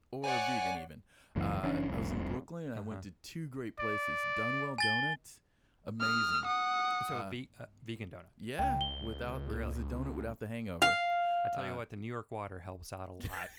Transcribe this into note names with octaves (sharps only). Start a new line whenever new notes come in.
C#5 D5 F#5 G#5
F#1 C#2 F#2 E3
F#1 E3 C#4 D4
F1 C2
D5
G#5 A6 G7
D#6 F6
F#5 D#6
C#2 G5
G7
F5